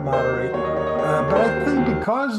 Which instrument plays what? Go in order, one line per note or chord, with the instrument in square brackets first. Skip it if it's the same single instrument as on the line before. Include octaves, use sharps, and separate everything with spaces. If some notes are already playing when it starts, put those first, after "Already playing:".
Already playing: [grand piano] D#2
D#3 C5
F#3
D#2 C#5
D#5
D#3 C#5
D#5
D#2 C#5
D#2
A4
D#2 C5
F#3
D#2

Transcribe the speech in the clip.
moderate. Uh, but I think because